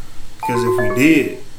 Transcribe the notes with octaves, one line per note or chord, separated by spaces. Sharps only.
A5
F#4
F#4
D#5
G4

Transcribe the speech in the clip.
Because if we did,